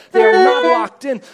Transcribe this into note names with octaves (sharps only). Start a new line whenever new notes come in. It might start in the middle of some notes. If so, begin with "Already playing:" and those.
F#4
A4
F#4
B4
E4